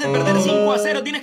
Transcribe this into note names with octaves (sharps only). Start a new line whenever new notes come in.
C#3
E3
G3
F#3
G#3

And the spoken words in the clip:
de perder 5 a 0, tienes